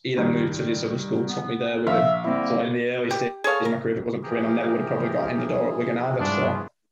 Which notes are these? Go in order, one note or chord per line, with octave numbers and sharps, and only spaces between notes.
G2 D#3 G3
B3
A#1 E5 F5
D3 G3 A#3 C4 E4
G4
G#4 A4 C#5 F5
A#4
E3 F3 G4 G#4 A#4
G2 B3 C#4 D4 F4